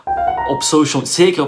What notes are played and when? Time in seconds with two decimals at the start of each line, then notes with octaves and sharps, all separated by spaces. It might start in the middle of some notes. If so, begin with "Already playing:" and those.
0.07 G5
0.17 F5
0.27 F#5
0.37 A#5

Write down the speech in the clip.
op social, zeker